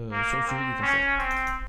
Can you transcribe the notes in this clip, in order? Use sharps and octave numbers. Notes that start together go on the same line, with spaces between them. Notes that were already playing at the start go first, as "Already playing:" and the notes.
A#3
C4
C#4
C4